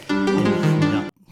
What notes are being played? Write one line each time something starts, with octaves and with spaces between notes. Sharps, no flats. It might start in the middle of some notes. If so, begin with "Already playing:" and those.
G3 D4
G4
F3
G#3
D#3
D4